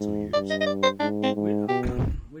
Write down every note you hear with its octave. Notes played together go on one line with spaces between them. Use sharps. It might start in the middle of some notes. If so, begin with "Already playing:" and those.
Already playing: G#2
G2 D5
D#5
D#5
D5
C5
G#2 D4
C4
G#2
B2 G4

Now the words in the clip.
two years. We we